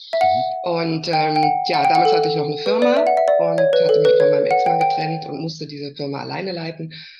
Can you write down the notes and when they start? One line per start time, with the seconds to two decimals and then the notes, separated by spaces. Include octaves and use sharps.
0.13 E5
0.21 F#5
1.13 G5
1.36 G5
1.43 F#5
1.74 F#5
1.85 G5
1.95 F#5
2.05 A4
2.66 B4
2.82 D5
2.97 E5
3.07 F#5
3.17 E5
3.28 D5
3.58 C#5
3.73 B4
3.89 A4
4.05 B4
4.20 C#5
4.51 F#5
4.66 G5
4.81 G5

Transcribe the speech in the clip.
Mhm. Und ähm, ja, damals hatte ich noch eine Firma und hatte mich von meinem Ex-Mann getrennt und musste diese Firma alleine leiten